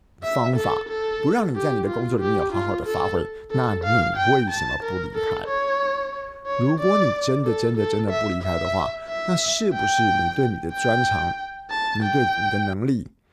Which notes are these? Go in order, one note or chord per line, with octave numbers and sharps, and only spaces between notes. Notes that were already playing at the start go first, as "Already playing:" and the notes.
E5
A4
A4
G4
F4
G4
F4
A4
A4
F5
G5
A5
A#4
A4
C#5
C#5
D5
A4
A4
E5
E5
E5
G5
G5
A5
G5